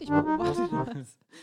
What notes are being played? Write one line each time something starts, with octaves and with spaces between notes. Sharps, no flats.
G2 D#3 D4
D#4
F2 D3 F4
F4
C3 D#3 D#4